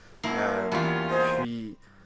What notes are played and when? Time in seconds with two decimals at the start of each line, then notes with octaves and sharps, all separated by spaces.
0.23 F3 F#3 A#3 C#4 E4
0.71 E2 G3 C#4 F4 B4
1.10 D#4 G#4 C5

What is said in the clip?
Euh, puis,